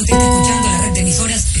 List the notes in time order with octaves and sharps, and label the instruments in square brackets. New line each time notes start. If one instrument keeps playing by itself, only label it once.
[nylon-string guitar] B3 [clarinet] B5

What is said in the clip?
Usted está escuchando la red de emisoras